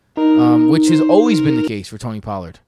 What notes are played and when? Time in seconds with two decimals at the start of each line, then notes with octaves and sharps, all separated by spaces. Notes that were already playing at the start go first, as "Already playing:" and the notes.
0.17 D#4 A#4
0.88 C5
1.24 A#4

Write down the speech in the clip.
um, which has always been the case for Tony Pollard.